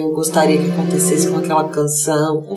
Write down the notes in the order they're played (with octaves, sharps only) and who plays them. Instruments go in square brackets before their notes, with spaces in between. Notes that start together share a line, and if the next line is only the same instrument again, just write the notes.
[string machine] F3 F#3 E4 F#4 C5 D5